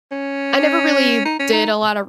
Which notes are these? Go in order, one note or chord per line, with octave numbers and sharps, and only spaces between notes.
C#4
D#4
C#4
D#4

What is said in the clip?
I never really did a lot of